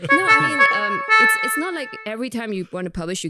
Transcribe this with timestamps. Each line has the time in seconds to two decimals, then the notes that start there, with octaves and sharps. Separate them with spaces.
0.09 C#5
0.28 A4
0.59 C#5
1.10 A4